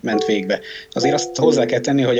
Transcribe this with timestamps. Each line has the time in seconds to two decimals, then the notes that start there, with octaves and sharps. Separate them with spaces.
0.12 G4 A4 F#5 C#6
0.99 F4 B4 C5 F5 F#5
1.42 B3 F4 A4 A#4